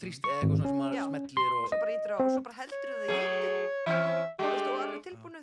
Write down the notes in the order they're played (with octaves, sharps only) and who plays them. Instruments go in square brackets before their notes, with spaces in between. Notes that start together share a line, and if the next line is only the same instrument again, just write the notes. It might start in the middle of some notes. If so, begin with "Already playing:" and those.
[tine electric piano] C#6
G#1
C#4
C6
D#5
C4
[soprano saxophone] C#5
[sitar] F#3 A3 G#4
[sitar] E3 C4 C#4 [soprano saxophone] E5
[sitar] G#3 A3 D4 [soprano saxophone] G4